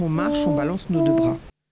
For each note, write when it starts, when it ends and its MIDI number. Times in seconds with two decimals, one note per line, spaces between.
0.17 0.72 62
0.95 1.31 64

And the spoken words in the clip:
on marche, on balance nos deux bras.